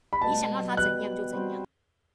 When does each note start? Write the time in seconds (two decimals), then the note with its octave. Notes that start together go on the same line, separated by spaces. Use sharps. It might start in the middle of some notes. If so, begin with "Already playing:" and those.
0.13 B5
0.21 B2 G3 B3 A5
0.77 B2 G3 B3 F#6
1.33 G3 C4 F#4 C5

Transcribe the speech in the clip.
你想要它怎样就怎样，